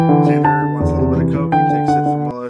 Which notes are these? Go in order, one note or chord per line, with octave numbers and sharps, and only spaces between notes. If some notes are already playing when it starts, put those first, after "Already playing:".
Already playing: E3 G5
D3
D3
D3 A5
D3
E2
C3
E3
E3
D3 G5
D3
D3 F#5
D3